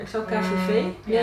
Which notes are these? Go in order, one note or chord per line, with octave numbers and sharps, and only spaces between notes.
F#3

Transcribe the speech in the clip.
Ik zal KVV Ja.